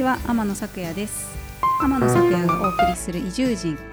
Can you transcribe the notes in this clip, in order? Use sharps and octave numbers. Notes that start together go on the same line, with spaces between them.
C6
E6
B2
F4
F3
D6
D#6
F5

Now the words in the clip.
ちは天野咲也です。天野咲也がお送りする移住人。